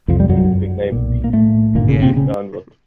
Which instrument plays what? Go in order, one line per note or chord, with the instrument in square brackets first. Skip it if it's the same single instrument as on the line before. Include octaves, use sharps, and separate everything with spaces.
[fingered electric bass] C2 F2 C3 F3
G3
F#2 F#3
B1 A#2
A#3
A2 A3
G#1 G2 A#2 D3 A#3
C#3 C#4
C3 C4
C#3 C#4